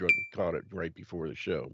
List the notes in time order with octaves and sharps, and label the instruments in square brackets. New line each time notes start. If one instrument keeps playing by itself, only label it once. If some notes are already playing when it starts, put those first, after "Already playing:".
[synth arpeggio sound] D7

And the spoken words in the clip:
caught it right before the show.